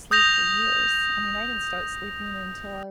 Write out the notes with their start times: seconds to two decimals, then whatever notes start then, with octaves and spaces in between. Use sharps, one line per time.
0.11 D#6 G6 A#6 F7